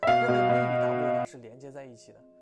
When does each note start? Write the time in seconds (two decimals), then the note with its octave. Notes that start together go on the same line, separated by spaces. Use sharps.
0.03 E5
0.07 B2 F5
0.28 B2
0.49 B2